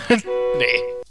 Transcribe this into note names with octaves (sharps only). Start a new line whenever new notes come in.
F#4 B4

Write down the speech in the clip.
Nee.